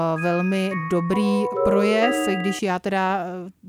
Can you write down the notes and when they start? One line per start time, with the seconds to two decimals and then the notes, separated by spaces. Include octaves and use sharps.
0.14 D#6 G#6 D#7
0.71 C#6 A#6 C#7
1.12 B4 F#5 B5 C6
1.53 G4 G#4 A#4 C#5 E6
2.02 D#4 F#5 D#6 G#6 B6 F7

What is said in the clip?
velmi dobrý projev, i když já teda eh,